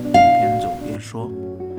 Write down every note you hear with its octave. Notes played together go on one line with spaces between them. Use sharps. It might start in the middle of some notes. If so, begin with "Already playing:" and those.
F5